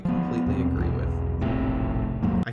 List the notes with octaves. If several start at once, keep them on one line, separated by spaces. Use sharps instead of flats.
F3 B3
E2 B2 C4
B1 E2
F1 A#1 A2 C3
D#2 G#2 F#3 A#3